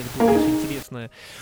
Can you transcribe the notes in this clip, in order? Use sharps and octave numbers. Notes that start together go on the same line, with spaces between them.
A#3
G#4
D#4